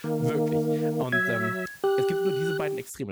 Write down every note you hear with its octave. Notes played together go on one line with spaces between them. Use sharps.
D#3 A#3
F#3 E5 G#6
G4 F#6